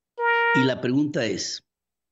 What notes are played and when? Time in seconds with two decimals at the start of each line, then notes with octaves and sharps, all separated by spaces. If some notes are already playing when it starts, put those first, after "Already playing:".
0.19 A#4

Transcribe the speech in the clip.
Y la pregunta es,